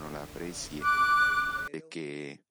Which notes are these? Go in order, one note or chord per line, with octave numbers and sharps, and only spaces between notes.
D6 F#6